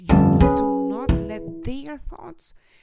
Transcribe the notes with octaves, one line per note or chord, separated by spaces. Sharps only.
G1 F2 G3 C#4 A5
C#4 G#4 B4
E4